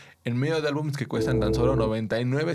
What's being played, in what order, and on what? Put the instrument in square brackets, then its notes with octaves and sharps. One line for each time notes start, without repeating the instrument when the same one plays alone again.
[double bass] B1 [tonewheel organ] C4 E4 A4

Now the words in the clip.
en medio de álbumes que cuestan tan solo 99